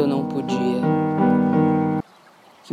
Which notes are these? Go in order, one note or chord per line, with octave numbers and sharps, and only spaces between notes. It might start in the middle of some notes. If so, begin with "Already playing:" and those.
Already playing: D#3 G3 B3
D#3
G3 B3
D#3
G3 B3
D#3